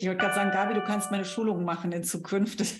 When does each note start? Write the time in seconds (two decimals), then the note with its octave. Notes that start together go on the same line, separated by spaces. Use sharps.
0.20 D5 F#5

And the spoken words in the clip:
Ich wollte gerade sagen, Gabi, du kannst meine Schulung machen in Zukunft.